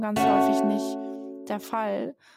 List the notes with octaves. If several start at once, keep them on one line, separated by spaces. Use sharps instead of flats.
A3 C#4 F#4